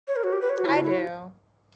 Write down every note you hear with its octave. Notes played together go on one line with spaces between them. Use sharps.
C#5
A#4
F#4
G4
B4
C#5
F#4
E4
F#4
E4
F#4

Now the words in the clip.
i do